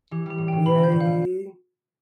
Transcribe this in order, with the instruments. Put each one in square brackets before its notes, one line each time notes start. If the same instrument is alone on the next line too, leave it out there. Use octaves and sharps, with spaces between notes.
[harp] E3 [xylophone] G4
[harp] G3 [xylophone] G4
[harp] A2
[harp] A2 [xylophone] G5
[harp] B2 [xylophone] B5
[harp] D3
[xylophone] G6
[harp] A2
[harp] B2 [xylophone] F5